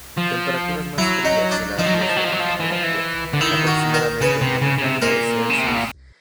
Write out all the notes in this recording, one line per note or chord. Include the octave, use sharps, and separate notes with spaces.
F3
F#3 E4
D#4
D4
F3 D#4
F#3
F3
F#3
F3
F#3
F3
F#3
F3
E3
F3
E3
D3
D#3 E4
F#4
A#4
C#3 B4
C3
C#3
C#3
C3
A#2 A#4
C#3
C3
B2
A#2